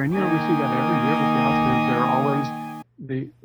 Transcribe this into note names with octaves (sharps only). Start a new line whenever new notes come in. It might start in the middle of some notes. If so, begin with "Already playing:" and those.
D#3 A#3 G5 G#5 D#6